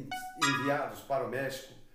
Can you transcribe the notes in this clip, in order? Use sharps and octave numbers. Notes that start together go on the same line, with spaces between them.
F#5
B5 D6 D#6 F6 G#6 A#6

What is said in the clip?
enviados para o México,